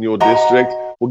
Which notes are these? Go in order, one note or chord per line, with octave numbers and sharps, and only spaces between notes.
F#4 D#5 F#5 A#5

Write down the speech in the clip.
your district. Well,